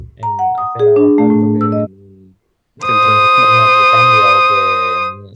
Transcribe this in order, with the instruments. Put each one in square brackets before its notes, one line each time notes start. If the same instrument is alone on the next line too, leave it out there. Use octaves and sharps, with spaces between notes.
[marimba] A#5
F#5
D#6
G#4
D4
A3
A2
E6
D#5
[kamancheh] C5 D#6